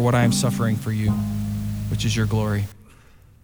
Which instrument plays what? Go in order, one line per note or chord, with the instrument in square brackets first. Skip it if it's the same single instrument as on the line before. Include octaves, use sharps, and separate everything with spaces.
[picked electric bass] C#3 G3 B3 C#4
D1 G#1 G#2 G#3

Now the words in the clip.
what I am suffering for you, which is your glory.